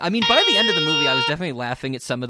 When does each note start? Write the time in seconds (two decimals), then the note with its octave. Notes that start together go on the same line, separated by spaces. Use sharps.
0.22 A#4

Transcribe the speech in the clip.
I mean, by the end of the movie, I was definitely laughing at some of